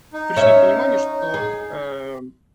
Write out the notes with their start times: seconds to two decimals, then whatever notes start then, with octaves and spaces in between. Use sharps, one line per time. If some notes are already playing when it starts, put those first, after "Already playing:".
0.13 D#4
0.37 C#4 E5
1.34 G#4